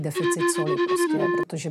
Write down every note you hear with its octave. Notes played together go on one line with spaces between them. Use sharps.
F#4
F4
F4
F4
F#4
F4
F#4
F4
D#4
F4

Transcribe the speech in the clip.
deficit soli prostě, hmm. protože